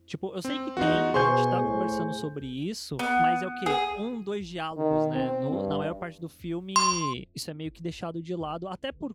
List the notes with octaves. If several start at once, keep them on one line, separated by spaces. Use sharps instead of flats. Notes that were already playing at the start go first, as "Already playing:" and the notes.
C4
E2 D#4 F4 F#4
B2 G#4 C5 G#5 C6 C#6 G6
A2
B3
G#4
D#3
C4
G2
C6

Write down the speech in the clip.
Tipo, eu sei que tem, a gente tá conversando sobre isso, mas é o quê? Um, dois diálogos, né? No, na maior parte do filme, isso é meio que deixado de lado, até por